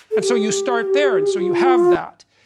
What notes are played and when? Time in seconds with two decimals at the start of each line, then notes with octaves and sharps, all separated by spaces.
0.11 A4
0.22 G4
1.37 F4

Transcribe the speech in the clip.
And so you start there, and so you have that.